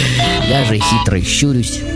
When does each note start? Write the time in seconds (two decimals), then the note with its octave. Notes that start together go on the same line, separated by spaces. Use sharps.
0.19 G4 F5
0.40 C2 E5
0.81 G#5 B5